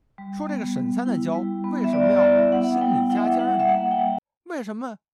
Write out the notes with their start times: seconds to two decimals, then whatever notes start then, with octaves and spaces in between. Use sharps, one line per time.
0.18 G3
0.47 B3
0.76 G3
1.06 E4
1.35 G3
1.64 B3
1.84 E5
1.93 G3 D5
2.17 D5
2.22 E4 E5
2.51 B3 F#5
2.81 G3 G5
3.10 E4 F#5
3.17 E5
3.24 F#5
3.39 G3 F#5
3.60 E5
3.69 A#3 F#5
3.91 G5
3.98 G3